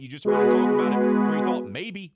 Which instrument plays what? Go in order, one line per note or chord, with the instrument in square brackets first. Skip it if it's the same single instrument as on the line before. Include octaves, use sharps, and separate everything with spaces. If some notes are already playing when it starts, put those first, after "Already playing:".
[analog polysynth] G#3 B3 F#4 G#4 B4